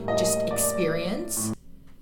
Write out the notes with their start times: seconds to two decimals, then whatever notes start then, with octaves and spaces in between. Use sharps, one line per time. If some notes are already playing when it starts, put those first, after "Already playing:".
Already playing: A2 G3 A#3
0.08 D#5
0.51 D5
1.37 A2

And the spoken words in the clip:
just experience.